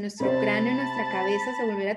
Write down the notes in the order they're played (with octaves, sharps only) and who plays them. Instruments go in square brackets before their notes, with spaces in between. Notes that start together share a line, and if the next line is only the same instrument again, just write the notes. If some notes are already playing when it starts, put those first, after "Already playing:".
[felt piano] C3 C5 [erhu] A5 [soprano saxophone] B5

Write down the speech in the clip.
nuestro cráneo, nuestra cabeza se volviera